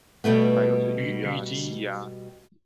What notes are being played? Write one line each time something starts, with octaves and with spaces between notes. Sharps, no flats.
B2 G3 A3 B3